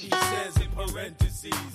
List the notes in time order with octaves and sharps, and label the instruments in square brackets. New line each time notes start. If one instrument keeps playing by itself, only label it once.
[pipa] F#4